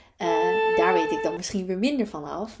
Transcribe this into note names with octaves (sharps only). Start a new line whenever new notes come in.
A4 A5